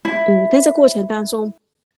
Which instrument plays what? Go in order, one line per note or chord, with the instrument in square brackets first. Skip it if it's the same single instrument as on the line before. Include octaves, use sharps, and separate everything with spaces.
[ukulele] E4